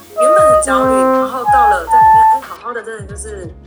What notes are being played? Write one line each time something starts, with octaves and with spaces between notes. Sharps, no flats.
D#5
C4
G#5
A5